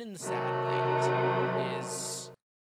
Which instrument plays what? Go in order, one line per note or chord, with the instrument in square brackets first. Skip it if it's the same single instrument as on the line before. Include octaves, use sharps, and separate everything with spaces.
[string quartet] C3 D#3 F#3 A3